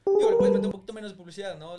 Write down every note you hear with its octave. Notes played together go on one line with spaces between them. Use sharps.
G4
G#4
A4
A#4
G3 B4